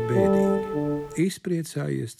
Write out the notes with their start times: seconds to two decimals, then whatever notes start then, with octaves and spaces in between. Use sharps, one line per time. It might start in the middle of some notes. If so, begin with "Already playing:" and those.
Already playing: A4
0.15 G3
0.74 D3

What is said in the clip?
bēdīgi. Izpriecājies,